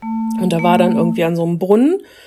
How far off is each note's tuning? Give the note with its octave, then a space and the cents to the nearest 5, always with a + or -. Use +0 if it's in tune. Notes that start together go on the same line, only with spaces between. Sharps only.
A3 +25
A3 +35